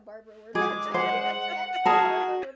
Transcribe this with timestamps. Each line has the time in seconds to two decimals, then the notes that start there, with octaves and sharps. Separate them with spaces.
0.55 G#3 G#4 D6
0.94 C5 F#5
1.86 F#4 G#4 A#4 A5